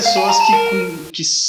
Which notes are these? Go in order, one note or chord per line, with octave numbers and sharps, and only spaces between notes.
F5
G#5
A#5
A5
A#4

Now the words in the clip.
pessoas que, com, que,